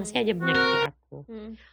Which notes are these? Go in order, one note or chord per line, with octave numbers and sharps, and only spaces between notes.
C4 F#4
A#4